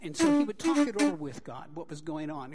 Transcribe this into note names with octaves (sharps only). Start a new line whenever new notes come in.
E4
D4
E4
D4
D4